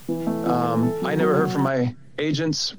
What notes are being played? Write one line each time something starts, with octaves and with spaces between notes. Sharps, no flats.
E3
A3
E3
A4
A4
F#3
F#3
F#3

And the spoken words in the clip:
um, I never heard from my agents.